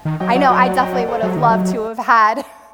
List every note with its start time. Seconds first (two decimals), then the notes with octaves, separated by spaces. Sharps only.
0.05 D#3
0.20 F#3 D#5 G5
0.35 F#3 D5 F#5
0.49 F#3 D#5 G5
0.64 D5 F#5
0.78 D#5 G5
0.93 D5 F#5
1.07 A4 C5
1.23 F#3 A4 C5
1.36 D#3 D#4 G4
1.50 F#3